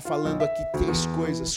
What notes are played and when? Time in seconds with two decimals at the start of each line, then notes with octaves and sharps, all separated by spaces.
0.05 F4
0.25 B1
0.40 E5
0.74 D2
0.88 E2
1.24 E3